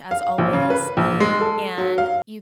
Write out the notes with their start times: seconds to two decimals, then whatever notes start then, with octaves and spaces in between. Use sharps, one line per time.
0.11 F5
0.38 A#1
0.53 C#3
0.70 B4
0.97 A#1
1.20 G#3
1.41 A4
1.78 F#3
1.98 F5